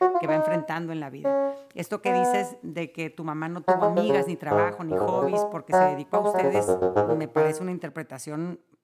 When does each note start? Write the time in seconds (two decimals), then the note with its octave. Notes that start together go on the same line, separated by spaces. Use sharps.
0.01 F#4
0.15 F4
0.28 D#4
1.24 C#4
2.05 B3
3.68 F#3
3.82 G#3
3.96 F3
4.09 C#3
4.50 G#2
4.91 F#2
5.00 G#2
5.12 B2
5.21 C#3
5.32 G#3
5.72 F#3
6.13 G#3
6.24 G#3
6.34 F#3
6.43 C#3
6.54 G#2
6.67 F#2
6.81 F#2
6.95 G#2
7.08 A#2
7.36 D#3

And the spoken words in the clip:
que va enfrentando en la vida. Esto que dices de que tu mamá no tuvo amigas, ni trabajo, ni hobbies porque se dedicó a ustedes, me parece una interpretación